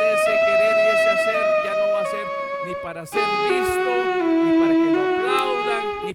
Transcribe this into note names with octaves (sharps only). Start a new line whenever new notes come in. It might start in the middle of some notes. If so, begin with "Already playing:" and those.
Already playing: D#5
E5
D#5
D#5
C#5
G#4
F#4
E4
F#4
G#4